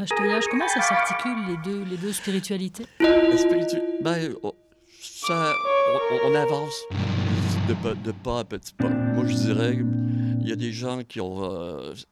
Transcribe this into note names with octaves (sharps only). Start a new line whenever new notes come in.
G#4 A#4 G#5 A#5 D#6
C#6
G5 G#5 B5 G6 A6
F5 B5 C#6 D6
E4 F4 D#5
D6
C#5
A#4
B1 G2
A#2 C4 D4